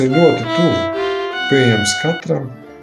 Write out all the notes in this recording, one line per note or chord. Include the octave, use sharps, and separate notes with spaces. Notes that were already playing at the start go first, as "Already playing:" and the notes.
F5
E4
F4 G4
F#5